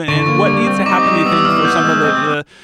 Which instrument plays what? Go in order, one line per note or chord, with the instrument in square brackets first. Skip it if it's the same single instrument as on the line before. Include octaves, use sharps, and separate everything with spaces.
[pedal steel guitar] D3 [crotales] C#6
[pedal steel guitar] A#3
G3
C4
[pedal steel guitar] D#4 [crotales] D6
[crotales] D#6
[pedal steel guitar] G3
[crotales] D#6
[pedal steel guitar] B3 [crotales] E6
[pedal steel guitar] E3 [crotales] F6
[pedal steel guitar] B3 [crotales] G6
[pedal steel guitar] G#3
C4